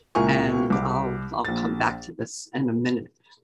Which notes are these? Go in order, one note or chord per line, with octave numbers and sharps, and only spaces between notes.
C#2 A#2 E4 A#4 G#5 C#6
C2 D6
A#1 A6